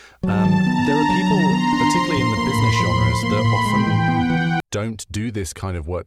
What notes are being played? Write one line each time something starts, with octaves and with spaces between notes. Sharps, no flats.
F#3 A5
D#3
B3 A#5
D4
F#3 A#5
D#3
B3 C6
D4
F3
A2
A#3 B5
A2
F3 C6
A2
A#3 B5
A2
G#3 G5
E3
B3 F#5
E3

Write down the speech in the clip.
Um, there are people, particularly in the business genres, that often don't do this kind of work.